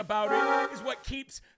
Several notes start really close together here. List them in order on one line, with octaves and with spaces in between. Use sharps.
C#4 C4 G4 A#4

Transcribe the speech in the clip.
about it is what keeps